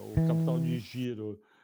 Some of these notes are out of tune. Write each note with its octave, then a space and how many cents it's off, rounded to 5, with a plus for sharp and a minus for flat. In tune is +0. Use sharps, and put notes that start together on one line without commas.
E3 -20